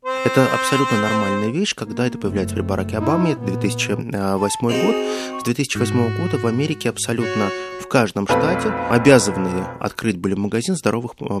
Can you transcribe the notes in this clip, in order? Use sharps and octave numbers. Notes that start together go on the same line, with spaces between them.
C4 C5
A#3
F#1 A3
D#4 E4
A#2 B3
A5
C4 D#4 F#4 G#4
C#6
G#2 F#4
F#4 C#5
B1 F2 A3 C4 B4 F5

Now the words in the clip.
Это абсолютно нормальная вещь, когда это появляется при Бараке Обаме, это 2008 год. С 2008 года в Америке абсолютно в каждом штате обязаны открыть были магазин здоровых э,